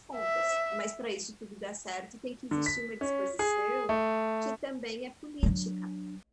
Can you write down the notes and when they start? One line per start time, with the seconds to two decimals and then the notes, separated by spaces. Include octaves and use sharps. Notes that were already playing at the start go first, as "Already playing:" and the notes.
0.17 E5
2.51 D3
2.66 B6
3.01 C#4
3.39 G#4
3.89 A3
5.43 F#3 D4